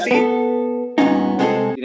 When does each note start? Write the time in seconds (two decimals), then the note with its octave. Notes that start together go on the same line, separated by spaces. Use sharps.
0.11 B3 A4
0.98 G2 A#2 C#3 B3 C#4 D#4
1.39 C3 G#3 B3 C4 G#4 A4